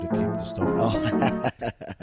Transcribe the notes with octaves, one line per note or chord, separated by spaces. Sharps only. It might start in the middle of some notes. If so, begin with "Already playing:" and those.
Already playing: E4
A2 F3 G#3
F2 C#3 F3 G#3 F4
E4
D#4
A#2 F#3 A3 D#4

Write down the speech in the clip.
to keep the stuff. Oh,